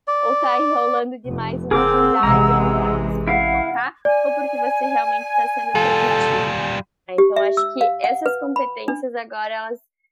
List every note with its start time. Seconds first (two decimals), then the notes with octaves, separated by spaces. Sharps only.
0.08 D5
1.27 F1
1.71 F#1 C4 G#4 A#4 F#5 D6 E6
2.23 A1 C3 E3 G#3 A#5
3.28 E4 F5 F#5
4.05 D5 G#5
5.75 G3 F4 A4
7.18 G4
7.36 E5
7.57 E6
7.81 F5
8.04 F#5
8.26 B4
8.56 B5
8.88 D4